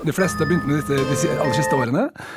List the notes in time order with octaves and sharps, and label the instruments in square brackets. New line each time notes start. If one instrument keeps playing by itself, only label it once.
[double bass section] E2 G#2 [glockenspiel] D#6 A6
[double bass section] D3 A3 [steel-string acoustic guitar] C5
[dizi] A5 [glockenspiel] A#6